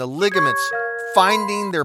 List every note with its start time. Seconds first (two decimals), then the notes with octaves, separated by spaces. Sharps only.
0.19 D#6 C#7
0.32 G4 C#5 C#6 G#6
0.71 A#4 F5 F6
1.27 B5 C6